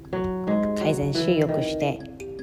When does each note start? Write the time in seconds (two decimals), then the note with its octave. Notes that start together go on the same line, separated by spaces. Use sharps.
0.13 F#3
0.47 G#2 G#3
0.81 F#3
1.15 E3
1.49 D#3